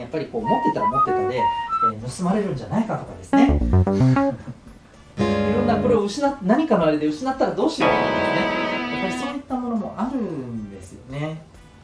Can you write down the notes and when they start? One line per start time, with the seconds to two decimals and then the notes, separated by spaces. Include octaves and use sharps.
0.44 A#5
0.77 B5
0.91 D#6
1.05 F#4
1.37 A#5
1.69 E6
3.33 C#4
3.49 D2
3.60 A#1
3.73 F#2
3.87 G2
4.00 C3
4.16 C#4
5.17 D2 G2 D3 G#3 C#4 F4
7.81 D2 B2 F#3 G#3 B3 D#4 E4 G#5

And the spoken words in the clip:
やっぱりこう持ってたら持ってたで、えー、盗まれるんじゃないかとかですね。いろんなこれを失っ何かのあれで失ったらどうしようとかですね。やっぱりそういったものもあるんですよね。